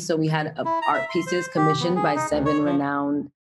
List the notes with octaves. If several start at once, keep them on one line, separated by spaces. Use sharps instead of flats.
E4
A#5
E5
C6
C5
G4
B3
G#4
D#4
D2
C#5
F3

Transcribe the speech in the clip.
So we had uh, art pieces commissioned by seven renowned